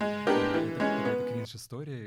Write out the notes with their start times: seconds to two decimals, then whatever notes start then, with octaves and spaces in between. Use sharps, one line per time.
0.01 G#3
0.27 B3 D4 G4 A#4
0.54 E3
0.80 G#3 C#4
1.05 B3